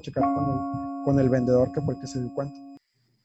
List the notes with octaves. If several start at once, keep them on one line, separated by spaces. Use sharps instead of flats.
C#4 F5 C#6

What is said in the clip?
checar con el, con el vendedor que fue el que se dio cuenta.